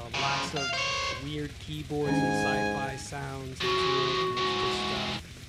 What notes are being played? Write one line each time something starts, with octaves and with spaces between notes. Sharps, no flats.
C#3 F3
F5
C5 C#5
G#2 D#3 C#4 D4 G#5
C#3 F3 F#4
E3 F3
G#2 E3